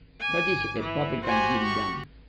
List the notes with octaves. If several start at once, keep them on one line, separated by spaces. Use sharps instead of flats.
G#5 D6
E3
F#4 G4 C5 G#5
C#6